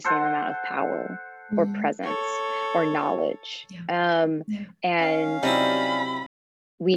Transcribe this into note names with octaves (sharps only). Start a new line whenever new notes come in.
A4 C5 F#5
A4 C#5
C#4 F5
C3 F#3 G3 D#4 E4 B5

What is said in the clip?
same amount of power mm-hmm. or presence or knowledge yeah. um yeah. and we